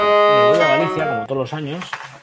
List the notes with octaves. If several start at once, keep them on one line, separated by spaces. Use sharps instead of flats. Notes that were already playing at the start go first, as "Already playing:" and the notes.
Already playing: G#3
D#4
F#3
A#3